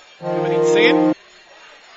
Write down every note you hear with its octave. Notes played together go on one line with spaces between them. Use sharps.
D#3 F3